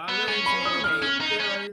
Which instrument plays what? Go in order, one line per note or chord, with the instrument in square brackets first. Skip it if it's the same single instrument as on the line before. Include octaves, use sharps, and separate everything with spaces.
[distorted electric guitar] B3
C#4
[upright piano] B5
D#6
F6
[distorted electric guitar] C#4 [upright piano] F6
[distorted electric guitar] D#4
C#4